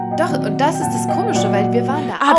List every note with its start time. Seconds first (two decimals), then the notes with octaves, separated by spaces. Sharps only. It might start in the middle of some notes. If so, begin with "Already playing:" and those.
Already playing: A#2 F#3 F#5 G5 A#5
0.11 D#5 G5
0.29 C3 D#3 F#3 D5 F#5
0.74 G5
0.82 A#2 F#3 F#5 A5
1.08 D#5 G5
1.34 A#2 F#3 D5 F#5
1.87 A2 F#3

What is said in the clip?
Doch, und das ist das Komische, weil wir waren da Ah, auch.